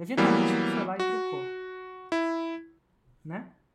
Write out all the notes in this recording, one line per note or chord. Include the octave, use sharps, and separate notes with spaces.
E3 F#3 G3 A#3 B3 E4
F#4
E4